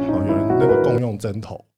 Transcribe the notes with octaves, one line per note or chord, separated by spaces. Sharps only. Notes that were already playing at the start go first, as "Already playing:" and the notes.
Already playing: A#1 C#4
D#4
G#2 D#3
E4
A#1 F#4
A#4
B4
D#3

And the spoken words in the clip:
哦，有人那个共用针头，